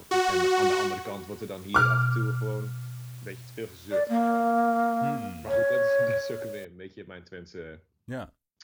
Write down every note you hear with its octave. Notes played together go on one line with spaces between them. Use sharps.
F#4
B2 D6 F6
D5
A#3
C#5